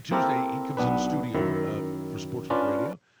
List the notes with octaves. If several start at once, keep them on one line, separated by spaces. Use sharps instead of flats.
A#3 C4 E4 G4 A4 A#4
B1 B3 D4 B4
F#2 D#3 E4
C#4 D4 F4 B4 D5